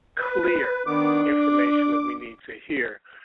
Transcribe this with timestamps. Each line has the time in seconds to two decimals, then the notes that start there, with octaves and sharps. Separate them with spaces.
0.20 B4
0.86 D#3 B3 D4 D6
1.40 D6